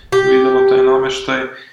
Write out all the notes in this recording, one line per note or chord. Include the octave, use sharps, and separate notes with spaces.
G4